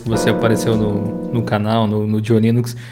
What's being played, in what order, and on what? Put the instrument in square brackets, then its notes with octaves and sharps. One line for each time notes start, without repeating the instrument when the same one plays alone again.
[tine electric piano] F3 F#3 A#3 D#4 B4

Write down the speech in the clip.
que você apareceu no, no canal, no, no Diolinux.